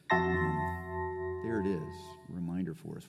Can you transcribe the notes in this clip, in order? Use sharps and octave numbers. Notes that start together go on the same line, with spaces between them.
F2 F#4 E5 A5 C6 A#6